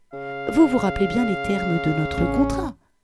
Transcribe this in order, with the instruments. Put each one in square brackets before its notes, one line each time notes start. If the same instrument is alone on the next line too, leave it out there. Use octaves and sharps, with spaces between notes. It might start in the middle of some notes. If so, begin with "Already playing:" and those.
[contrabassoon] C#3 [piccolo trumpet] F5
[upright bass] A1 C4 [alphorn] C#4